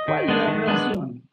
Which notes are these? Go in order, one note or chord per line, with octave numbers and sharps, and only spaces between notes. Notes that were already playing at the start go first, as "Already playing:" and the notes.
Already playing: D#5
D#3
G#3 B3 D4
D#3
G#3 B3 D4